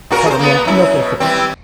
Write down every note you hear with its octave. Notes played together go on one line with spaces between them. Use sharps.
A#2 F#4 A#4
G#4 C5
A#3 B3
F#2 E4
B2
E3 G3 C4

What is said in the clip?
colombianas, lo que sea.